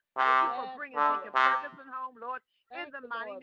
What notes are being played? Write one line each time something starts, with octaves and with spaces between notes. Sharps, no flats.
C3
D3
C3